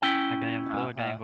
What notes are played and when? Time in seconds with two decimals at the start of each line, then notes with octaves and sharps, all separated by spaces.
0.02 C#4 E4 G5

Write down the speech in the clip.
ada yang pro ada yang Aha.